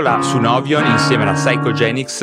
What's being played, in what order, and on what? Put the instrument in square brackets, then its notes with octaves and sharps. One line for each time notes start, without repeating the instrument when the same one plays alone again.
[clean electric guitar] C#3 F3
D3 A#3 C#4 D#4